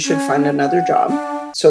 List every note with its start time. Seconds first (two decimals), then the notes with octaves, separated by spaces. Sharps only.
0.04 C#4
0.63 F#5
1.08 D4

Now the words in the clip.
should find another job. So